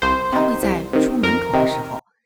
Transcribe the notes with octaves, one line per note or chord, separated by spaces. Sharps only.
C2 C5
C3 D#3
C2
C3 D#3
F2 A#4
C3 D#3